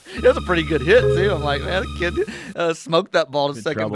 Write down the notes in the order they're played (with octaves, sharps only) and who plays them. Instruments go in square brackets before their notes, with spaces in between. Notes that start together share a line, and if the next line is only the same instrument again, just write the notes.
[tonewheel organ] D2 D#6
[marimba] C3 G#4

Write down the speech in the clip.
It was a pretty good hit too. I'm like, man, the kid uh, smoked that ball to In second trouble.